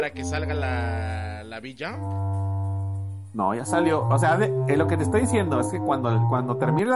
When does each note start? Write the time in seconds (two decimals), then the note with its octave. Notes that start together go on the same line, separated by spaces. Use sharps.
0.07 F2
1.85 G2
3.63 G#2
3.93 A#2
4.23 C3
4.52 C3
4.75 G2
4.97 F2
5.19 G2
5.41 G#2
5.71 G#2
6.01 A#2
6.30 C3
6.60 D#3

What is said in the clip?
para que salga la, la B-Jump. No, ya salió. O sea, de- eh, lo que te estoy diciendo es que cuando, cuando termine el